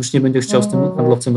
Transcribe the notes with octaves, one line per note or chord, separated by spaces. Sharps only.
G#3
F#3
D#3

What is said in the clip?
już nie będzie chciał z tym handlowcem